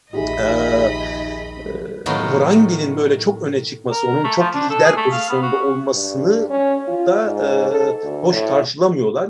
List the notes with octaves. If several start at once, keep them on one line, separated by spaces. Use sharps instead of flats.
A#1 D#2 D#4 G4 G#4 D#5 E5 B5
A2 D#3 F#3 B3 F4
A#4
A3
F3
D4
A4
G#4
A3
F5
B3
F#4
G2
C#4
F4
G#2
A4
D2
A2